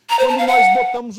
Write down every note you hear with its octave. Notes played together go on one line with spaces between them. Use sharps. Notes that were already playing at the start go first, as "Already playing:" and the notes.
A#5
C5
A5
F5
F#5